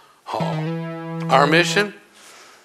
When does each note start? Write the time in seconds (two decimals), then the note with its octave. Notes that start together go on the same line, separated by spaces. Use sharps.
0.40 E3
0.53 D#3
0.66 E3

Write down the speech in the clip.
haul. Our mission